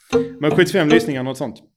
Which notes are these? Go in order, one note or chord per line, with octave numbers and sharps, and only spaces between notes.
C4 A#4
C#2
A#3 A4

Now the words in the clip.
Men 75 lyssningar, något sånt.